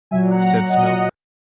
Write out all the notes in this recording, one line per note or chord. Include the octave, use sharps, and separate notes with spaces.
A#2 F#3 E5 G#5
F#5 A#5
D#5 F#5